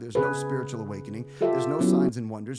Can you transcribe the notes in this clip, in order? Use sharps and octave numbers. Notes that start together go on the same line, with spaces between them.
C#3 G#4 B4
F4 G4 A4 E5
F#3 B3 C#4 E4